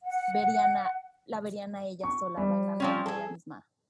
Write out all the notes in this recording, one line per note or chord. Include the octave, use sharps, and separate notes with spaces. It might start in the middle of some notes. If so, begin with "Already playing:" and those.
F#5
C#6
G3
F3 C4 C#4
G#4 A4